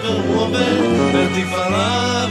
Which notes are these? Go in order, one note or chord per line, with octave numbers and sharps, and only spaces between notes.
F#2
F2
F2
F#2
G#2
G#2
A#2
C#3
C#3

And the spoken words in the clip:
והוא הווה בתפארה